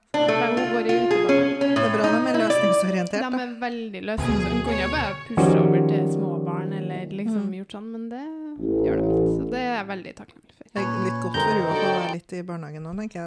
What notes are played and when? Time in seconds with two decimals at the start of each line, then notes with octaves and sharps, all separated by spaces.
0.14 D4
0.28 A3
0.57 F4
0.89 F4
1.11 G#4
1.29 C#4
1.61 C#4
1.76 A2
2.04 D#4
2.34 E4
2.50 D5
4.18 D2 B2 G#4
4.67 C#5
5.37 D#3 F3 G3 C#4 F#4
8.59 A1
10.77 A#2 C#4 B4 C#5
11.34 D3 G#3 C4 D#4 A#4 A#5 G6
11.71 F#4 A4 D5 G5